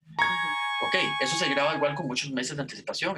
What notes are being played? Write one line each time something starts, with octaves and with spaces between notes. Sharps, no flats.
G#5 A#5 C#6 G#6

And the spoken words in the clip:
Ujú. Ok, eso se graba igual con muchos meses de anticipación.